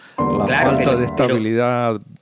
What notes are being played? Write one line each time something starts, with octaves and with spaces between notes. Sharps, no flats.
E2 D3 G3 A#3 C6
F5
E2 D3 G3 A#3 E5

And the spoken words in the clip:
La falta de estabilidad